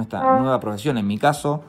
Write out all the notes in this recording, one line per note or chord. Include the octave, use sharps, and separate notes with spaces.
C4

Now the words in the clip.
esta nueva profesión, en mi caso,